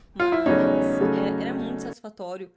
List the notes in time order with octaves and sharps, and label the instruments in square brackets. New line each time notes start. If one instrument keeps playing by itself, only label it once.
[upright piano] F4
E4
E2 C#3 F#3 A3 C#4 D#4
C#3 F#3 A3